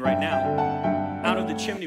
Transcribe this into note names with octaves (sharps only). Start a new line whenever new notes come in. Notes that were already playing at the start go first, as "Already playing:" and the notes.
G2 E5 G5
E5 G5
D3
F#5 A5
G2 E5 G5
A3 C#5 E5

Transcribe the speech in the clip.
right now, out of the chimney